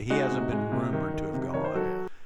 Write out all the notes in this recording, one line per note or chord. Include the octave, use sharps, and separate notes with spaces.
G#3 D#4 F#4
C3
G#3
C3
D#3
D#3
C3
D#3 C#5
C5
F#3 F#4 A4